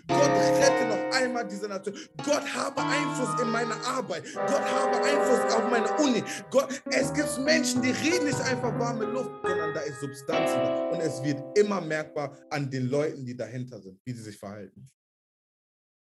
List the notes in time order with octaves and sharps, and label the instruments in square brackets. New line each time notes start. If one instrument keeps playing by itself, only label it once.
[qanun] C#3 F3 D#4 D6
A#4 C5 F#5
C#4
[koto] D#3 [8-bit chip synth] D4 [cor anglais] E4 [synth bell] A5 F6
[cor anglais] D#5
[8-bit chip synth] G#4 A#4
[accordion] G3 G#3 B3 C4 G4
[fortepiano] C#4
D#2
D5
B3
A2
B4
A#1
B4
D2
C4
G#4
[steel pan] G#4 [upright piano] D#6 G#6 A#6
[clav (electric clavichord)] C4 E4 F#4 D5 E5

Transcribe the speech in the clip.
Gott rette noch einmal diese Nation. Gott habe Einfluss in meine Arbeit. Gott habe Einfluss auf meine Uni. Gott, es gibt Menschen, die reden nicht einfach warme Luft, sondern da ist Substanz hinter. Und es wird immer merkbar an den Leuten, die dahinter sind, wie sie sich verhalten.